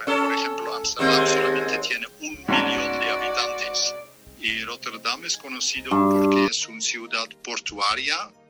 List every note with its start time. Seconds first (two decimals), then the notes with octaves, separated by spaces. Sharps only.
0.07 C#4 A4
0.99 D#2 G#3 C4
2.48 G#2 C#4 F#4 D5 A5
5.91 G2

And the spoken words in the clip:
Por ejemplo, Ámsterdam solamente tiene un millón de habitantes. Y Rotterdam es conocido porque es una ciudad portuaria